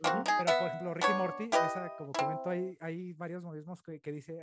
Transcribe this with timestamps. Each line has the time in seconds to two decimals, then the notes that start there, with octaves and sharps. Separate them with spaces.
0.04 A#3 C4 F#4
0.26 D#4 G#4
0.47 B3 E5 F#5
1.01 B3 D4 C#5
1.52 E4 G4 B4 D#5
2.14 C4 E4